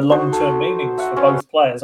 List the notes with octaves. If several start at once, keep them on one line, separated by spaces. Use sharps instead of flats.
D#4 F#4 C5
A4
E5 F#5
C#4 B4 C5